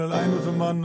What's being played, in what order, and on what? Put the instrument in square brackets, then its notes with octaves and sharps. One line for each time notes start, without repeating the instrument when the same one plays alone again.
[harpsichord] A#1 F#2 C3 D4 G4 A#5